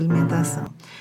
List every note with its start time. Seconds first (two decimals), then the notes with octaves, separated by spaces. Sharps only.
0.10 A#2
0.15 C#3
0.30 D3